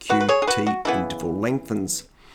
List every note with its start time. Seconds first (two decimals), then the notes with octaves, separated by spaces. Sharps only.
0.10 F#4 B4
0.20 B4
0.29 G#4 C#5
0.42 G#4
0.47 F#4 B4
0.67 F#4
0.85 C#3 E3 B3 E4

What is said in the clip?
QT interval lengthens.